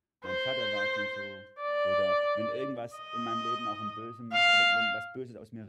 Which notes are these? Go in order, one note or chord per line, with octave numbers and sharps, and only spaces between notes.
C5
D5
D#5
F5